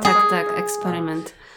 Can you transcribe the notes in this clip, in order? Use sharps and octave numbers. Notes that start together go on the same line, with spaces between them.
G#4